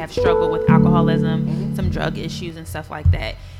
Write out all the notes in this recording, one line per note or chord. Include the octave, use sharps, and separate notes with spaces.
B4
A4
D3 F#3 A3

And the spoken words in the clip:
have struggled with alcoholism, mm-hmm. some drug issues, and stuff like that.